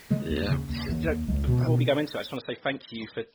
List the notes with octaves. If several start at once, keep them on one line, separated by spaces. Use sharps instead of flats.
C#3 G#3
D#2
C#3
D#2
D#2
D#2
C#2 G#3
B2
B2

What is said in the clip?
Yeah. you know, before we go into it, I just want to say thank you for,